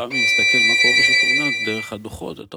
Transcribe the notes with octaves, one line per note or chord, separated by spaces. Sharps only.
B6 D7